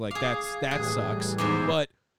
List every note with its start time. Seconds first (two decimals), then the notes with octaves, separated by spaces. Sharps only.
0.11 G#4 F5 D6
0.71 A2 E3 G3 G#4 F#6
1.38 E2 G#2 C5 D6